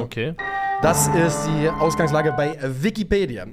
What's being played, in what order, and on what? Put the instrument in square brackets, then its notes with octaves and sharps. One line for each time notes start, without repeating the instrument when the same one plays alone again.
[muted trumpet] G4 [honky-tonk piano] A#6
[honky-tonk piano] C#2 D3 [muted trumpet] A5
[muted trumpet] D5
C6
F#5